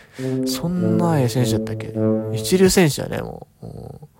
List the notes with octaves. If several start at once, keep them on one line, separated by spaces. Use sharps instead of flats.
C3
A2
A2
A2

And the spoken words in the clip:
そんなええ選手だったっけ？一流選手やね、もう。